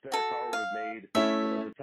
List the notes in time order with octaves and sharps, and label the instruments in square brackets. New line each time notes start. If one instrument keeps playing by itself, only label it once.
[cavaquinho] F#4 A4
F5
[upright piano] A3 C#4 E4 [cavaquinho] E5